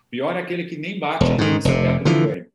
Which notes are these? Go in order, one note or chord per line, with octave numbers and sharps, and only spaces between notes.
E1
G#2 D#3
F1 C3
D3 E3 F3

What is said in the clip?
Pior é aquele que nem bate ainda nesse teto de ganho.